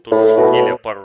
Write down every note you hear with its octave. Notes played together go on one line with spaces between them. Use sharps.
A2
B2